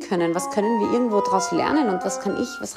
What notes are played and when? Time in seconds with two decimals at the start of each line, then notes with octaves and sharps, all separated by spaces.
0.18 C6
0.35 C#4
0.62 A#5
0.83 G#4
1.12 B4
1.37 F5
1.56 G#4
1.72 F#5
2.01 C4
2.29 F6